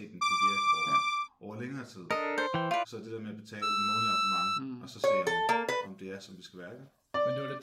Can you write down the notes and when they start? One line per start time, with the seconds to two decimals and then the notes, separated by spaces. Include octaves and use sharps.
0.21 D6
2.11 D4 A4 A#4 D#5
2.38 C5
2.54 E3 G5
2.71 E4 F4 B4 D5
3.62 E6
5.04 C#5
5.27 A4
5.49 A#3
5.69 B4
7.14 D5